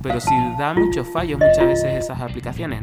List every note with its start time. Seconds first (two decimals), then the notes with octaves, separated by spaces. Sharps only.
0.10 F5
0.27 A5
0.77 F4
1.41 D#5
1.61 F4